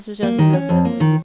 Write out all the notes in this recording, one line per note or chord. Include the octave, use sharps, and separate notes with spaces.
A#3
D#3
C#4
F2
A#3
D#3